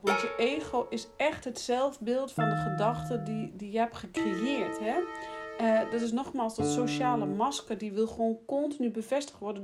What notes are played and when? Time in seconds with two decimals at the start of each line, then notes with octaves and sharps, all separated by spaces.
0.07 A4 A#4 C#5 F#5 G#5
2.38 D#3 F5 E6 A6
4.17 E4 A4 D#5
6.59 D3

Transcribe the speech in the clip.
Want je ego is echt het zelfbeeld van de gedachten die, die je hebt gecreëerd. Hè? Uh, dat is nogmaals dat sociale masker, die wil gewoon continu bevestigd worden.